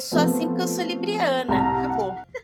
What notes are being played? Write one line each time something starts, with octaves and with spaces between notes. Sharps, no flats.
C3 F3 A3 B3 C4
C2 A5 A#5
F#5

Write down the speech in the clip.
sou assim porque eu sou libriana. acabou.